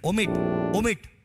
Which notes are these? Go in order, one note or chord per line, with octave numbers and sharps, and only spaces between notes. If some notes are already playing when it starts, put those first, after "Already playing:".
A#1 F2 A2 G3 D4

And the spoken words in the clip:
ఒమిట్ ఒమిట్